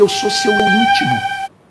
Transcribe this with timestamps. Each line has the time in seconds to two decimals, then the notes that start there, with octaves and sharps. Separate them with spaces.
0.11 G5